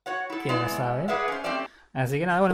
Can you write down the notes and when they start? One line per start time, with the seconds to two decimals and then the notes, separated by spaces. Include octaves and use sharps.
0.06 F#4 C#5 F#5
0.30 E4 A4
0.49 G#3 B3 E4 D5
1.08 G#4 B4 D5 E5 F#5
1.28 C#4 C5
1.44 A3 C4 C#4 G4 D5 E5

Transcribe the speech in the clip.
Quien lo sabe. Así que nada, bueno.